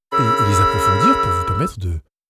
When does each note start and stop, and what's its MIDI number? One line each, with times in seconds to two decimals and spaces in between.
0.13 1.67 49
0.13 1.67 70
0.13 1.67 83
0.13 1.67 88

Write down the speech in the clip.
les approfondir pour vous permettre de